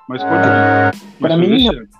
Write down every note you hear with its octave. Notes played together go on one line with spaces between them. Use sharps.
G#2 G#3 C#4 A#4 F#5